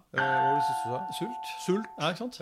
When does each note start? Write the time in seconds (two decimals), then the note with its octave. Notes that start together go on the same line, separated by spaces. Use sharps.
0.18 F5 F#5 A5 F#6 G6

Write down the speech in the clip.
Eh, hva var det siste du sa? Sult. Sult. Ja, ikke sant?